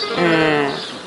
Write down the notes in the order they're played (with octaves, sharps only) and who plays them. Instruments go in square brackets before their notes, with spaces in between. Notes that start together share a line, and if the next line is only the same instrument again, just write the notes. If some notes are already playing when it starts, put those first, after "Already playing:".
[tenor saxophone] G#4
A#3
C4
A3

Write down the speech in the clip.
うん